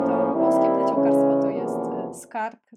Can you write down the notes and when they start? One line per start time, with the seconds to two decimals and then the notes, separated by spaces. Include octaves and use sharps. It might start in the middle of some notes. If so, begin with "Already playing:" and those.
Already playing: A2 F3 A#3 C#4
0.32 D#2 D#3 G3 C4 E4
0.92 C#3 E3 G#3 C#4
1.51 E2 C3 F3 A#3 C#4